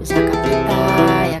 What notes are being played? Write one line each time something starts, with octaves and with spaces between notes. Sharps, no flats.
G4
E3 G#4
A4
C3 G#4
A4
C3 D5
D5
E3
D5